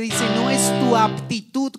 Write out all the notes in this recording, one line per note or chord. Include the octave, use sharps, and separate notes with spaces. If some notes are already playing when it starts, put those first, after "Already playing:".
C2 G3